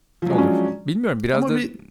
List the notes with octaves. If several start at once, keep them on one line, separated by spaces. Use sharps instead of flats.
F3 F#3 G#3 C#4 D4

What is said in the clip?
Olur. Bilmiyorum biraz Ama da bir-